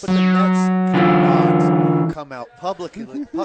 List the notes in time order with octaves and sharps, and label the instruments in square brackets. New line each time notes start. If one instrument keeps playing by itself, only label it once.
[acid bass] F#3
[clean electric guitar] D3 E3 F4